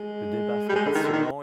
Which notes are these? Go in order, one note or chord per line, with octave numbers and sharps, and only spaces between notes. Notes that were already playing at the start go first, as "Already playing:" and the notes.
Already playing: G#3
G3
G#3
D3
D#3
D3
D#3